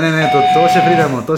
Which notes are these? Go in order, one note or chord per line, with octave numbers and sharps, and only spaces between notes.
C2 F#5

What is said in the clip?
ne, ne to, to še pridemo, to